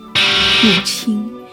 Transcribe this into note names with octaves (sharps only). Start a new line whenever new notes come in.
G3 F#4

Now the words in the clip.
母亲